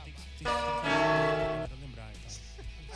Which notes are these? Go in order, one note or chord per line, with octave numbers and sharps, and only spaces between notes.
A#3 D5
D#3 F#3 A3 C#4 E5